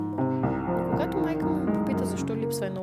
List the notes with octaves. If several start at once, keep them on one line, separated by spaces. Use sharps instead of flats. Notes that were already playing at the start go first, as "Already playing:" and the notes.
Already playing: G#2
C3
C2
F3
C2
D#3
F#2
G#3
F#2
C#3
A#3